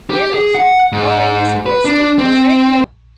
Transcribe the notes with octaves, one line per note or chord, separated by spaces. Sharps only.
G4
G#4
F#5
G#2
B4
D4
C4